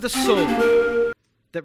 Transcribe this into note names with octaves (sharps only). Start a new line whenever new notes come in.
C4
G4
D4
A#3
A#4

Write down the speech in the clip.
the soul that